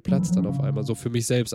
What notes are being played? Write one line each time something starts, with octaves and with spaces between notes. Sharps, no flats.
F#3
E3
F#3
C#4
C#3